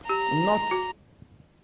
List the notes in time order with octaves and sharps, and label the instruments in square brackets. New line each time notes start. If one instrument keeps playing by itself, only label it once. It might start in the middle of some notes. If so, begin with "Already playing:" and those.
[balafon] G4 [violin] A#5
[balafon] F#4